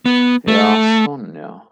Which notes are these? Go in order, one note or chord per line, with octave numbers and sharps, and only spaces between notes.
B3
A3